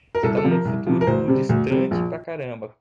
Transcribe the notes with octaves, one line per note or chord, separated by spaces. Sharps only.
A#4
C2 A4
A4
C3 F3
A#4
C2
C3 F3
A#4
D2 C5
C3 G3 C4
D2
C3 G3 C4
A#1